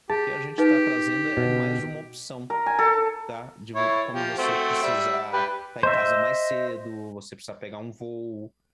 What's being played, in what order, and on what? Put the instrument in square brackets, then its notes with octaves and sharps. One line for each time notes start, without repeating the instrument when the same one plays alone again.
[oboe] G4 [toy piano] G#4 [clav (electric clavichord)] A5
[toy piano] D#4 B4 [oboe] G4
[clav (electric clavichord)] B2
[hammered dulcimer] A#4
G#5
A4
[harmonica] E4 C#5
F3 G4
A3 C4 F#4
G3 E5
G4 B4
[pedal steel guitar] C5 E5 [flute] D#5